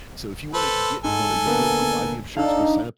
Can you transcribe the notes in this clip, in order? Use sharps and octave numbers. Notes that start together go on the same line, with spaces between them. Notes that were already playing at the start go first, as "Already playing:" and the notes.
A4 B4 C5
G#2 A4 G#5
D3 A#3 B3
D4 D#4 A4 F5